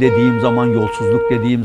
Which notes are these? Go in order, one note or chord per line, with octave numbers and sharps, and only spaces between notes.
A#4